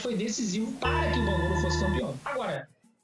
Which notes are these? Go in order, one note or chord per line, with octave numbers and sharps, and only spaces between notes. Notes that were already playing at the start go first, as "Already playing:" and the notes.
D#2 D#3 F4 A5 B5 A6